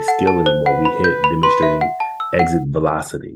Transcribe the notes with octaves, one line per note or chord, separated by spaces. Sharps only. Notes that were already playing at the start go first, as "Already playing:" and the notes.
Already playing: A4
F#5
A5
C5
B4 F#5
B5
G6
B5
B4 C6
E5
F#5
A5
E6
F#5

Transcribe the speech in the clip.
skill anymore. We hit demonstrating exit velocity.